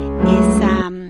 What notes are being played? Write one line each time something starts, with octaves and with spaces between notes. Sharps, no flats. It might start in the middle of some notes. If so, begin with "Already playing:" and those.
Already playing: C#2 C#3
F#3 A3